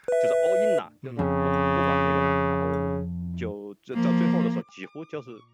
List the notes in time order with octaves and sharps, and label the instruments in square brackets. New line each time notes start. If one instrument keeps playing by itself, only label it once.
[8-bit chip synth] B4 E5
[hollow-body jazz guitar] F2 [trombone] C#3
[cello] F3 A#3